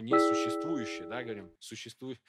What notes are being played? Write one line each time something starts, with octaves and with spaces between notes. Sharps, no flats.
E4 G#4 D5 G5 E6 B6